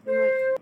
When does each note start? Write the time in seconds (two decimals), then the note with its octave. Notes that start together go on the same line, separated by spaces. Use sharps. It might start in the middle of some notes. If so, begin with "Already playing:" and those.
0.07 C5